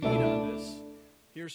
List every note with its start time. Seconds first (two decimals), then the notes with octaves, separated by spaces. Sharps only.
0.02 C#2 B2 A3 D4 E4 A4